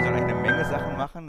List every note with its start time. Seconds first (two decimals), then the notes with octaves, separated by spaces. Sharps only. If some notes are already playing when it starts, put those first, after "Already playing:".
Already playing: E2 B2 F#3 B6
0.48 G6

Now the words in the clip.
sollen eigentlich eine Menge Sachen machen,